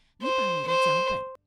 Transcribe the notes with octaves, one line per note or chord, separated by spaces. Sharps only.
C5
C5